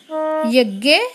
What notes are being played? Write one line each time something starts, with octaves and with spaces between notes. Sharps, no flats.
D#4